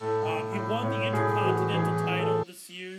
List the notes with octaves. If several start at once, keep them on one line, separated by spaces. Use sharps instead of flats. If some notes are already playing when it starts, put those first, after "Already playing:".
Already playing: A2 A4
A2
A2
A2 C#5
A2 G#4
E3 F#4
E3 G#4
A2
A4